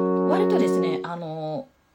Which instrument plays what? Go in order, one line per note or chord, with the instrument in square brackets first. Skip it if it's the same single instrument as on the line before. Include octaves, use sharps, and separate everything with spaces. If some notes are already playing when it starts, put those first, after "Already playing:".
Already playing: [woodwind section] F#2 F#3 C#4 F#4